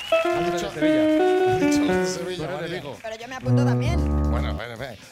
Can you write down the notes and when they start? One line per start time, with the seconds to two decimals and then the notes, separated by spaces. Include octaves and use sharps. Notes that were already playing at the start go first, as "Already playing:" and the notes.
0.12 E5
0.25 F4
0.81 D#4
1.19 F#4
1.40 F#4
1.61 D4
1.88 F#3
3.44 B2
3.90 D2